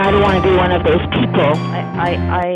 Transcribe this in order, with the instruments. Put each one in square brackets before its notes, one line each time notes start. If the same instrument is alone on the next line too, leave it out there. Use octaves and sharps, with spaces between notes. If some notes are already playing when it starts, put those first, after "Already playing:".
[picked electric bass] F1 C#2 D3 [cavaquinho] D6
[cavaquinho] D#4 G4
[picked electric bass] B2 F3
[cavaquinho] G5 C#6
[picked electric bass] B1 C#3 F#3
[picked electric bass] F2 [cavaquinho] F4